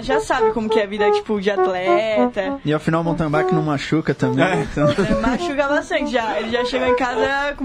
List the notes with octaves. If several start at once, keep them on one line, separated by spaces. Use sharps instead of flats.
A4
A4
A4
G#4
F#4
F4
B3
C#4
D4
F#4
A4
G#4
D5
C#5
F4
D4
D4
B4
B4
A4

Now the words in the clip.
já sabe como que é a vida, tipo, de atleta. E afinal o mountain bike não machuca também. É. Então... É, machuca bastante já. Ele já chegou em casa com